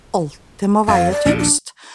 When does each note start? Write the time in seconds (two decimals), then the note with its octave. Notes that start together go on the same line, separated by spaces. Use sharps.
0.88 F2 F5
1.12 D5
1.26 A#1 D#2 A#2
1.39 D4